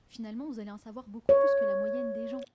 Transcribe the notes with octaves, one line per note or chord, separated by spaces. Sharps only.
C#5